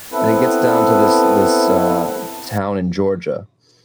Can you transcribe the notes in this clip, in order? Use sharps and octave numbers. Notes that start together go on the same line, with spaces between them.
B3 C4 E4 A4 B4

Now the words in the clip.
And he gets down to this this uh, town in Georgia,